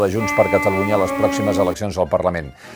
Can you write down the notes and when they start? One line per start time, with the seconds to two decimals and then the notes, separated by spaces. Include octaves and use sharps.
0.19 D4
1.05 C#4